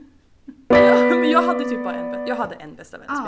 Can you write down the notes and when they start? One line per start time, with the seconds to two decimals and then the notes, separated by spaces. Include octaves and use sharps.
0.70 B3 D5 B6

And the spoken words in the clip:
ja, men jag hade typ bara en, jag hade en bästa vän som Ja.